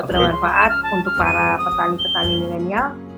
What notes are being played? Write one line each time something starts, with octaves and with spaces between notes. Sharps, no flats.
G7
C6
E7
F6
A5
F6
D#7
D#6
G7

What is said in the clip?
bermanfaat untuk para petani-petani milenial